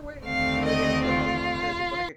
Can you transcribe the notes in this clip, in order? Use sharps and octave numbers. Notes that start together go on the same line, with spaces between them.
D#2 D3 A3 C4 F5
D#5
F4